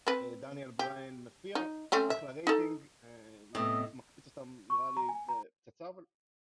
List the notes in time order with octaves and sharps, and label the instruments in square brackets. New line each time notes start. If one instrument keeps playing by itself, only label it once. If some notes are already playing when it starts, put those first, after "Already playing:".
[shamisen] C4 B4
G4
D#4
A3 C4 C#4
E5
D#4 A4
[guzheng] A2 [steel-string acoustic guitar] C3 [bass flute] B3 [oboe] D#5
[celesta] C#6
A#5
G#5
A#5